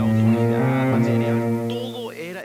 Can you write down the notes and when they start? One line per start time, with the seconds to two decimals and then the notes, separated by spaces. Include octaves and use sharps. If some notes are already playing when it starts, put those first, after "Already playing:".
Already playing: A2
0.26 A#2
0.58 C3
0.91 A#2